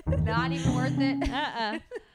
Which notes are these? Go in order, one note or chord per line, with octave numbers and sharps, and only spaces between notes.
G1 E2 D#3
E3
C3 E3 B3 D4
C#4